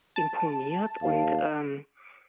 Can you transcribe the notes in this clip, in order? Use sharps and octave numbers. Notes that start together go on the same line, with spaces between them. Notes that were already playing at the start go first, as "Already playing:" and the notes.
A5
D#2 F5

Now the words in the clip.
imponiert und ähm,